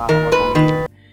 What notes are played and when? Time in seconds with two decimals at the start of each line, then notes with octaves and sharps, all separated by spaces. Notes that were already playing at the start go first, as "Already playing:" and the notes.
0.09 D#3 A#4
0.32 G#2 B4
0.55 D#3 B4